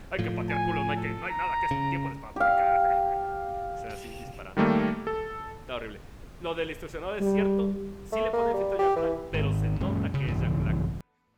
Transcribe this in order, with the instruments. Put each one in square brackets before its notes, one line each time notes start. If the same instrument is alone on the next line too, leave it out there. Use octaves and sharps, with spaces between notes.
[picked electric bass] A2 F3
[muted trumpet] G#5
A4
A#5
[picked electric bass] C#3
[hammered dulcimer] G4 F5
[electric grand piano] D#3 G3 A3 A#3
A4
[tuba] G3
[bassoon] A3
A#3
G3
G4
E3
[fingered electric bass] G#1 D#3
F#2 A#2 G#3 C#4
C#3
B1 G2 C#3 E3